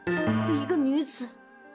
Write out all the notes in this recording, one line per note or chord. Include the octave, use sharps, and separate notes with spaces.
F3
D#4
A2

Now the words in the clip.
我一个女子，